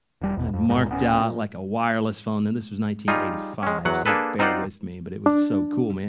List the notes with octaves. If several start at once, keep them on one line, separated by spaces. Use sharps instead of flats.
E1 G3
G#1 E2 B2
F2
D1 G2 A#2 G#3
D1 B3 C#4
A#2
G3 D#4 F4 G#4
G#3 C#4
E2 F#3 F#5
A#3 D4 G#4 A4 B4
C4 D#4 F4 C5 D5 F#5
D4